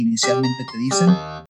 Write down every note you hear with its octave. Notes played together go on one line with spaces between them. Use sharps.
G3
A#5
C6
G3
D#2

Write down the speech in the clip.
inicialmente te dicen.